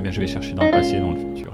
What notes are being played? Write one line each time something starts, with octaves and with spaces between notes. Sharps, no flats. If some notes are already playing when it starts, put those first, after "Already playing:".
Already playing: A#2 G#3 C#4
A#2 G#3 C#4
D#4
A#2 G#3 C#4 F4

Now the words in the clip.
bien je vais chercher dans le passé, dans le futur.